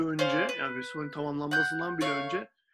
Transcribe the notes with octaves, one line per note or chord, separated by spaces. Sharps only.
C#4 C5 D5 F5
B4
F#5 G6
A3 C#5 F5